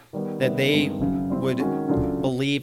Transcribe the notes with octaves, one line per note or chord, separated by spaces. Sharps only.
D#3 G3 B3
C3 D#3 G3 B3
G2 D#3 G#3 C4
F#2 C#3 F#3
G3 C4 E4
D#3 G#3 C#4 F#4
C#3 F#3 A3 D4 F4